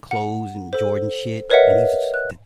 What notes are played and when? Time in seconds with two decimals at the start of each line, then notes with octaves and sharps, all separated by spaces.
0.11 F#5
0.73 A4 C5
1.50 A#4 B4 C#5 D#5 E5 F#5
2.14 F#6